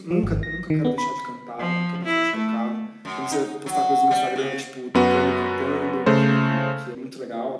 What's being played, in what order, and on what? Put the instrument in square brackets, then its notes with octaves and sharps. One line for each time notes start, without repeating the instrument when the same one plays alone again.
[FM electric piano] F3
G#1
A#6
D#3
B3
B5
[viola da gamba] F3
E4
A3
[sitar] F#2
D#4
F#3
G3
C#3
[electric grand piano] F#2 B3 F#4
C#3 A3 C5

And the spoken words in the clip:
Nunca, nunca quero deixar de cantar, nunca quero deixar de tocar. Comecei a postar coisas no Instagram, tipo, tocando e cantando, que, que é muito legal,